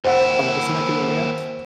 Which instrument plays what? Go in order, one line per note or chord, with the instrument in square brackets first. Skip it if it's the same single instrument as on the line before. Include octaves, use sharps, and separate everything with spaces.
[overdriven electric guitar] D#2 E4 [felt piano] C5 F#5